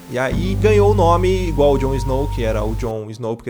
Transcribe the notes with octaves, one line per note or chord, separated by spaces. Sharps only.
G1 G2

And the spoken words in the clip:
E aí ganhou o nome igual o Jon Snow, que era o Jon Snow porque